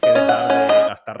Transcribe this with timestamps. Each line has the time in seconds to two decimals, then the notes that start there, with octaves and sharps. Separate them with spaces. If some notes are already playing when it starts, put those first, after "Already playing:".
0.03 D#5
0.15 C#4
0.29 F#5
0.50 C#4
0.69 D#5